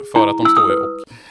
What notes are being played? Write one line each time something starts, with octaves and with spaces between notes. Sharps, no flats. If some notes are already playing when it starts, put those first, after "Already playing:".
Already playing: G#4
E4 A#5
E4 E6
D#6
B4